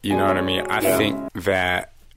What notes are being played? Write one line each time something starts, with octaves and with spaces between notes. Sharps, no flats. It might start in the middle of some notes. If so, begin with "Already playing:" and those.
B2 G#3 D4 G#5
C#5
C#3 G#3 C#4 E4 E5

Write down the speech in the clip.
You know what I mean? I Yeah. think that